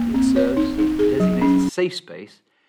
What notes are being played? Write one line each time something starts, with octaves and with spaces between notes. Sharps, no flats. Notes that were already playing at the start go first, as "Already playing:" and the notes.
Already playing: A#3
C4
C#5
D#4
D#4
G#4
F#3
C#4